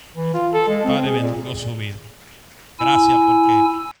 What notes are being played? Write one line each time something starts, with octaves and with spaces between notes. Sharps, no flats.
E3
F4
A4
G#3
C4
G#4
A#2
E4 G#5 E6